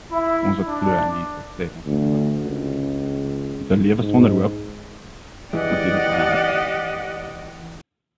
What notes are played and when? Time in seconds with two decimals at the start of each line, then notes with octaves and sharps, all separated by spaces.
0.12 E4
0.69 D4
1.86 D2
2.45 C#2
4.03 G#2
5.53 E3 G#3 G4 D5 D#5 F#5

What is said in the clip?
ons wat glo in Jesus sê ons het hoop. Want 'n lewe sonder hoop is natuurlik baie hartseer.